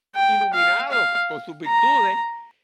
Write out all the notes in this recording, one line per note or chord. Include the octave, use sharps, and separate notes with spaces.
G5
F5
F5
A#5